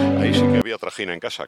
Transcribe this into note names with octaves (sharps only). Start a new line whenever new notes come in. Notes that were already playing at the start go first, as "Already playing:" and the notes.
Already playing: G2 D3 G3 B3 C#4
B3